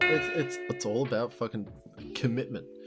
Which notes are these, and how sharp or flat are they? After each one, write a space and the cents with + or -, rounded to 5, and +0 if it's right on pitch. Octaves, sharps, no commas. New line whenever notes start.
F4 +45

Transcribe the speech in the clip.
It's it's it's all about fucking commitment.